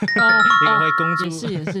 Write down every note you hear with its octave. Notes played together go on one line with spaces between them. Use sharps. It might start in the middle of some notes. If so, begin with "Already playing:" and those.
A#6
F6
A6
E6
C#6